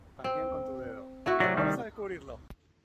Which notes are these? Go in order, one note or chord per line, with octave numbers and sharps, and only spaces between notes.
C4
A3 E4 F#4
C3 F#3 C5 D5
D#3 G3